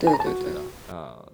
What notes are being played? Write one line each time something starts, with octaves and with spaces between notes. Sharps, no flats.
G#5
A#5
A5
F#4